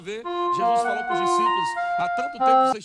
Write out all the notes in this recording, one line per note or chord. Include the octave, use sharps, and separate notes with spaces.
F4
A#3
F#5
F4
A#5
F5
C4